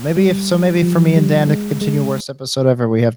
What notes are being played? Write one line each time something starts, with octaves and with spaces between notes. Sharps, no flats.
G3
F3
G3
G#3
G#3